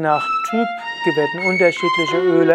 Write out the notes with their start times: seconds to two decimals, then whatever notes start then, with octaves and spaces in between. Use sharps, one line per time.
0.11 E6
0.48 F5
0.80 A#5
1.41 C#7
1.79 C6
2.11 F#4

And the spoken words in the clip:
nach Typ werden unterschiedliche Öle